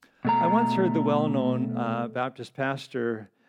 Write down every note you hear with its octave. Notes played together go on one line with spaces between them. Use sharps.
B2 A3 A#5